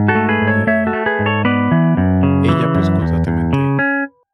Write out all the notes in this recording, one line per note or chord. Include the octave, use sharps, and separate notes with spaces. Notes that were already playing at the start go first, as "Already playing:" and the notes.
Already playing: G#2
F#4 A4
A3
G#4 B4
G#2
A4 C#5
A3 C#5 E5
F#4 A4
A3
G#4 B4
G#2
A4 C#5
B3 B4 D5
E3
F#2
C#3
E3
F#2
E2
E2
C#3
C#4